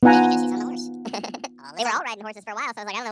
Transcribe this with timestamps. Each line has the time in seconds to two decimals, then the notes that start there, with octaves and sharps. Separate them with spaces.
0.03 B3 D#4 F4 F#5 G#5 A#5